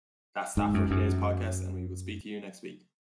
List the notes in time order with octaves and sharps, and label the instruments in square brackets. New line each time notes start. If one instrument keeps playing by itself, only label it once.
[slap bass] G#2
F#2
F#2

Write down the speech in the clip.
That's that for today's podcast, and we will speak to you next week.